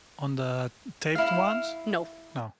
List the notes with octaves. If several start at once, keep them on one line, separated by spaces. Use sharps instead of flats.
E4 F5